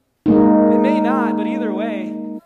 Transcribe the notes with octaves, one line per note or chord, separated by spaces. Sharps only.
G#3 A#3 D#4